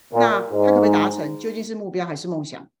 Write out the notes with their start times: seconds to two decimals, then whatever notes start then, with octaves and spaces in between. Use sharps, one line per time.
0.13 A#2
0.51 G#2